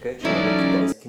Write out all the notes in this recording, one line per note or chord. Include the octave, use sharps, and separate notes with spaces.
E3 F#3 C#4 D#4 E4 A4 D5